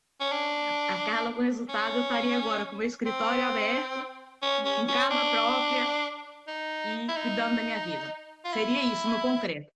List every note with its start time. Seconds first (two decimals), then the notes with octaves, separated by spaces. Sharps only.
0.20 C#4
0.32 D4
1.69 C#4
3.06 C4
4.42 C#4
4.65 C#4
4.88 C#4
5.11 D4
6.47 D#4
7.08 E4
7.16 D#4
8.44 F4
8.53 E4